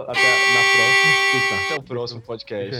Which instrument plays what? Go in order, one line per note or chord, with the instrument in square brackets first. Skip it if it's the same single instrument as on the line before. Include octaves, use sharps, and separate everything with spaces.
[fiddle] G4 C#6